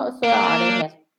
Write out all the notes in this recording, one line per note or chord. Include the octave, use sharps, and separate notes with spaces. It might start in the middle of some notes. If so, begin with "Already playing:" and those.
A#3 D4